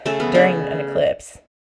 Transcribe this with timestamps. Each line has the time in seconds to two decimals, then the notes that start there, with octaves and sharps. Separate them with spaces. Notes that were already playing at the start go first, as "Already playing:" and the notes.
0.06 C#3 A3 A4
0.20 B3 B4
0.34 C#3 D4 D5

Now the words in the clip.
during an eclipse,